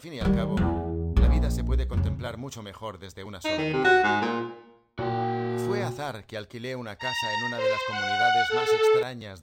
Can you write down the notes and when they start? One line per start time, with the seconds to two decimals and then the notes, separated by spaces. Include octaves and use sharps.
0.21 D#3 G3
0.57 E2
1.17 A#1
1.93 F2 C#3
3.45 D#4
3.58 D#3
3.73 C3
3.84 F#4
4.03 G#2
4.22 A#2
4.99 A#2 F#4 G5
6.99 A#5
7.56 C5
7.90 F#5
8.49 A4